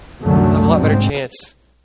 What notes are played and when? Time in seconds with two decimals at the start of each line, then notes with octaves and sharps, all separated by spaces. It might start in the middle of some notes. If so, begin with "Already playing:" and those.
0.23 C2 F#2 D3 F#3 A3
0.76 G#2 C4